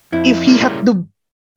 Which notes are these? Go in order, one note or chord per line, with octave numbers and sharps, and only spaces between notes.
F2 E4
C#3 G3 A#3 F4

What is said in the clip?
If he had the